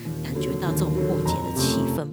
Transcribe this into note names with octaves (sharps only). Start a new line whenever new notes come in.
D#2
D3 F#3
D#2
D3 F#3
F2 A#5
C3 F3 A3 C#4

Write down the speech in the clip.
感觉到这种过节的气氛。